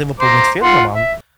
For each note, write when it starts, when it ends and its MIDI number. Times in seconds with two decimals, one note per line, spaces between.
0.20 0.50 72
0.20 0.50 82
0.20 0.50 86
0.63 0.83 65
0.63 0.83 78
0.63 0.83 84
0.93 1.13 76